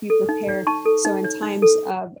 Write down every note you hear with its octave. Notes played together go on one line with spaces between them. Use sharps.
A4
D#4
C#5
D#4 A5 C#6
A4
D#4
C#5
D#4
A4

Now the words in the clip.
you prepare. So, in times of